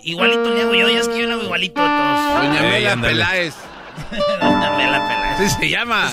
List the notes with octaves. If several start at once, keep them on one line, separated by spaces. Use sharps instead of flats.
A#3
D4
D5
B1 G2 A5